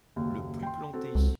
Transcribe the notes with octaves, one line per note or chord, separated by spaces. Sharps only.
F#1 D#2
G5 C6
C4 F#4 A4
C#2